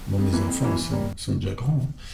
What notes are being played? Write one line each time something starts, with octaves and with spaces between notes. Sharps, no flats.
F2
E3 A#3 E4
F2
E3 A#3 E4
E3
G3 A#3